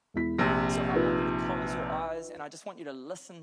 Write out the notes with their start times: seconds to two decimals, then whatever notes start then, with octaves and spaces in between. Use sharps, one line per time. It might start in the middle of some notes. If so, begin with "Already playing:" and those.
0.14 E1 E4 B6
0.38 A#1 C3 C6 A#6
0.94 D#4 F4 B4